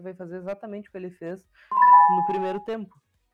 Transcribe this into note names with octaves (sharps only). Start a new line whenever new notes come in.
C6
B5
A6
B5
G#5